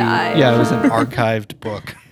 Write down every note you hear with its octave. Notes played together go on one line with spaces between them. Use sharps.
A#2 A3 A#3 D#4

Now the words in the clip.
Yeah, it was an archived book.